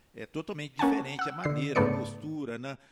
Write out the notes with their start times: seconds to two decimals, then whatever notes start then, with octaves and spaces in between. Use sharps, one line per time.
0.79 A#3 C#4 F#5 G#5 A5
1.19 F#5 E6
1.44 D3 C7
1.75 G#2 C#3 A3 B3 D5 C#7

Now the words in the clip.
É totalmente diferente a maneira, a postura, né?